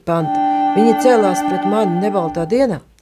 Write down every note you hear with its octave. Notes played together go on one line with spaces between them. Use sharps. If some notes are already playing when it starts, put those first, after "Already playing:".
D4 G5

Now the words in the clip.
panta. Viņi cēlās pret mani nebaltā dienā,